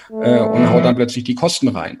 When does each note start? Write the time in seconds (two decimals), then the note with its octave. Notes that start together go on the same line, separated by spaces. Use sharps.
0.12 A3
0.54 E3 F3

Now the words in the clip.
äh, und hau dann plötzlich die Kosten rein.